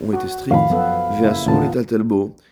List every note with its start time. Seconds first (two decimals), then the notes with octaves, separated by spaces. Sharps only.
0.13 F#4
0.51 F2 A2 D#3 F5 B5
0.70 F#2 F3 B3 A4
1.23 C#3 A#3 E4
1.46 D#2 A2 B3 D#4 F4 A5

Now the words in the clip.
ont été stricts, Veasrul et Taltelbo,